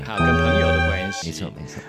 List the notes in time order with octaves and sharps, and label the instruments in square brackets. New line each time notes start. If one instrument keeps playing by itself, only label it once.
[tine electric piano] E2 D#6 [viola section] C#5 G5